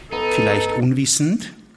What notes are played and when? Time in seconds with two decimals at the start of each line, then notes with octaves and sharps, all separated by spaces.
0.12 B3 D#4 A4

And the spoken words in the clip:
vielleicht unwissend